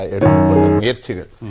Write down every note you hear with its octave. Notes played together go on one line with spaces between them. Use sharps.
F#2 D#3 C#5
D#3 G#4